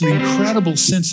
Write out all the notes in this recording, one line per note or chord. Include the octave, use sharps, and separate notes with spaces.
B4
G3
C4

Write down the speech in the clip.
an incredible sense